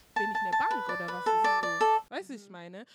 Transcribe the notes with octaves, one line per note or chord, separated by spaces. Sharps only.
A5
A5
A5
B4
D5
B4
A4
D5
D5
A4